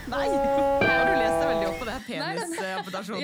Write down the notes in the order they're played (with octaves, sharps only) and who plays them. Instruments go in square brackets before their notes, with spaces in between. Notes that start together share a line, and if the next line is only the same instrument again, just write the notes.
[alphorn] C#4
[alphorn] E3 [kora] G5